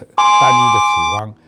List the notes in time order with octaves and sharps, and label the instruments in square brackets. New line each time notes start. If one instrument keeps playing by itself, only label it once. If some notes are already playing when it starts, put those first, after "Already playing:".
[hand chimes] G#5 C6 [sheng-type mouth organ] D6